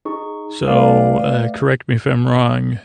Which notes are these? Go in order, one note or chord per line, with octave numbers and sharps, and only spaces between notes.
D#4 G#4 C#6
A3 B4 D5 F5